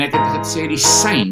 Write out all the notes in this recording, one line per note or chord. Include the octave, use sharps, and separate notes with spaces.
G#2 E3 G#3 A#5
G#2 E3 G#3 A#5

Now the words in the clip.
ek het gesê die sein